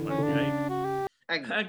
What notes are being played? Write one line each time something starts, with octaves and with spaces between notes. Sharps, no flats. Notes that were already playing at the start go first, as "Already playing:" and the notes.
Already playing: D3 E3
C#4
D3
D4
C#3
F#4
G4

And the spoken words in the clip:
পারেনি রাইট হ্যাঁ